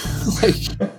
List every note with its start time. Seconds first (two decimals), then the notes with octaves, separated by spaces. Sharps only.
0.05 A1 D3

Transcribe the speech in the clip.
like,